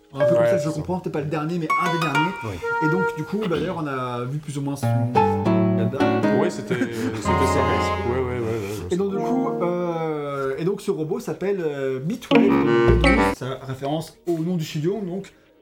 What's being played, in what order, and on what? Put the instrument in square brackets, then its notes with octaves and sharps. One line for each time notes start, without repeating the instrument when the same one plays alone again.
[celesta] D5
[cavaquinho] C#6
B4
D#6
A#4
[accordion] A#4
[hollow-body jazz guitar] A#2
G2 A4 G#5 A5
A2 F#3 E4
A2 C#4 D4 F#4
G#3 D#4
[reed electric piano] F2 A#5 [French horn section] D3 F#3 C4 [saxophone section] G#3 [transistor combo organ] D#5 C6
[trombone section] D#3 F3 A#3
[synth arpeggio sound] A#3 C#4
[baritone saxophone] C#2
A#2
[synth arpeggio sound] A#1
[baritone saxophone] C4 [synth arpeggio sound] C#4 B6 C#7
[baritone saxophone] G2